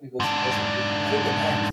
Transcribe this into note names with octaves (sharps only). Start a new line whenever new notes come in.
G#2 D4